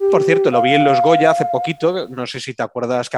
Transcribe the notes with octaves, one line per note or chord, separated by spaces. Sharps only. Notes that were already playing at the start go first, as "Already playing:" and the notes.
Already playing: G4
F5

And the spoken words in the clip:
Por cierto, lo vi en Los Goya hace poquito, no sé si te acuerdas que